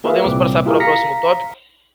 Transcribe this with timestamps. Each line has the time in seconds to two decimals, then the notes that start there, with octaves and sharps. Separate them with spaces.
0.04 A#3 F4 G#4 B4 E5 F5
0.24 C2 A#2 C4 D6
0.66 E4 F4 G4 G#4 A#4
0.80 F5 A#5 A#6 B6 C#7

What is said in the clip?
Podemos passar para o próximo tópico?